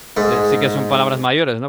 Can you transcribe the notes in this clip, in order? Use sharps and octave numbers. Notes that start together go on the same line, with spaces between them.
G#2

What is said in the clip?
eh, sí que son palabras mayores, ¿no?